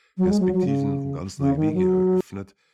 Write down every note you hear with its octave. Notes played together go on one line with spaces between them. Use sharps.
F#3
G#3
F#3
F#3
C#3
C#3
D#3
F#3